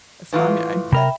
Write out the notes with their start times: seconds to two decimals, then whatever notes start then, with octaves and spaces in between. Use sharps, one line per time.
0.33 A2 E3 F4 B4
0.92 C3 A#4 E5 G5 B5